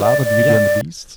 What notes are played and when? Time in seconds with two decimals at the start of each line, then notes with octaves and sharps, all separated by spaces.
0.03 D5
0.24 D5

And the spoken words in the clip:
ballade Beauty and the Beast.